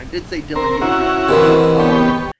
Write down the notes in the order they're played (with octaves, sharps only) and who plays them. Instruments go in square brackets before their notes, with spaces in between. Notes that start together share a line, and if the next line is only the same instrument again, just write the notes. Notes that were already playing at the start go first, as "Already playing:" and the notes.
[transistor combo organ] C4 A#4
C#4 E4 F#4
[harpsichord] C3 D#3 E3
[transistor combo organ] B3 G4 C#5